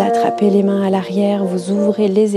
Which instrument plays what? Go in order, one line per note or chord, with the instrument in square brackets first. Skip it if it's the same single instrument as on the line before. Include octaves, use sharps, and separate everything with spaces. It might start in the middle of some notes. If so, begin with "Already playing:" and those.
Already playing: [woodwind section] A#3
A#2
A#2
A#2
A#2
A#2
A#2
A#3
A#2 C4
A#2
D4
A#2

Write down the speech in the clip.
attrapez les mains à l'arrière, vous ouvrez les